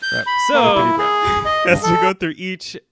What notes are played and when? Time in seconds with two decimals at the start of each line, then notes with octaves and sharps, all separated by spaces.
0.03 G6
0.27 B5
0.54 A#3
0.75 E4
0.99 G#4
1.46 D#5
1.68 G2
1.83 A4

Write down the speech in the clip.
Rip. So rap. as we go through each